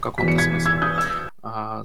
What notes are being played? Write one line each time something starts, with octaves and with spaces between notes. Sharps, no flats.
E2 B2 B6
C#7
G#6 B6
E6 G#6
D#6 G6
E6 G#6